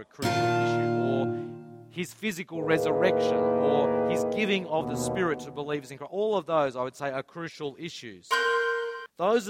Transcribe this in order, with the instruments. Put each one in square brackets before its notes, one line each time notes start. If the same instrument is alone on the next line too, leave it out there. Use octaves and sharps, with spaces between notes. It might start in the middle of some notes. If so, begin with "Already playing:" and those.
[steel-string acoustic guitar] A#2 D#3 F4 A5
[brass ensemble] D#2 A2 D#3 A#3 G#4 B4
D#2 B2
[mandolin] A#4 C6 F#6 G6